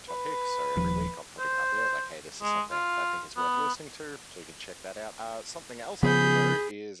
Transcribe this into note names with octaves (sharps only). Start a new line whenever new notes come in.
B4
D#1 F3
C5
G#3
F4
B3
C#3 F3 B3 G#4 B5 G6